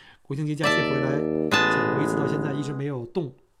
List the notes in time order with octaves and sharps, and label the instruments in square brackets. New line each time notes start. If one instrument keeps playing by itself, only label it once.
[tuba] D#2 [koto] D5 E5 A5
[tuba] A1 [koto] G#3 B3 A5